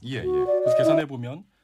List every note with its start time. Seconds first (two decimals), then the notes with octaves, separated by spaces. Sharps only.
0.23 F#4
0.47 D5
0.64 D#5
0.84 E4